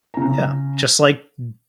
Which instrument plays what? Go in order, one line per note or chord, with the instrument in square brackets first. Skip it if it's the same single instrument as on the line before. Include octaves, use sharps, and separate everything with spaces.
[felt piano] C#3 A#5